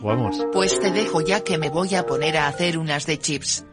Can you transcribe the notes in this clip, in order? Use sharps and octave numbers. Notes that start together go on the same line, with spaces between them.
C4 D4
A#3 D4
A#3 A#4
D3 A#4
A#2
C3 F#4
D4
A#4
A#4
G5
A#4
G5
G5
A#2 D5
A#4
G5
G5
C5